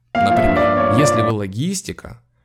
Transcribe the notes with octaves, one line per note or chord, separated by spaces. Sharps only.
A#3 F5
F3
E5
G2
G2 D5
A#3 C#5
F3
D5